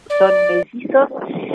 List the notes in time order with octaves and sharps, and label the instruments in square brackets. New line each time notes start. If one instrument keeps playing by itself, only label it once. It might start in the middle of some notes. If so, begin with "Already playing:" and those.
[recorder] D5